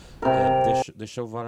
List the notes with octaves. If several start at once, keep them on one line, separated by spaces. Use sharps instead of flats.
C3 A#4